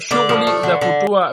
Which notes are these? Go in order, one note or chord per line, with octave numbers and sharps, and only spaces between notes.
D3 D5
F3
A3
D3
D3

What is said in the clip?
shughuli za kutoa